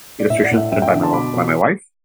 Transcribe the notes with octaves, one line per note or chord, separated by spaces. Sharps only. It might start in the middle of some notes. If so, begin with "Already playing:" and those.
D5
A2 E5
D5 F#5
A2
E5
F#2 E5 G5
E5 G5
D3 E5
A5 C6
B2 B5 D6
B2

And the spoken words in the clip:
illustrations done by my by my wife.